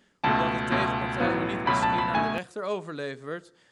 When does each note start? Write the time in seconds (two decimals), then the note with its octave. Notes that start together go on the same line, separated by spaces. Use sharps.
0.24 C#2 B2 A3 A5
0.71 C#2 B2 A3
1.20 A1 A2 F#3 B3
1.66 C#2 B2 F#3 A3 B5
1.82 A5
1.98 B5
2.14 B2 A3 G#5